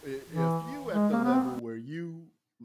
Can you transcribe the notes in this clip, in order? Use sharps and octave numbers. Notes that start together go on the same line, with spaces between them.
E3
G#3
A#3
B3
C4